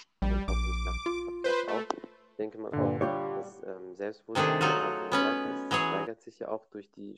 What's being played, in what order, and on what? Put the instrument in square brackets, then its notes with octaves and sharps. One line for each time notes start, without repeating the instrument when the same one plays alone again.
[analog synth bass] A#1 [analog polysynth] G3
[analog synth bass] A#1 [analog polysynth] D6
[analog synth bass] F4
[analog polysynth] B4 C5
A3
[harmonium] G2 A#2 [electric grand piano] D3
[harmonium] G3 [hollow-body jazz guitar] F4 G4 C#5
[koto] C3 D#3 A3 D4 G#4
F#3 D#4 F4 F#4
B3 C#4 B4
E3 F#3 G#4 C#5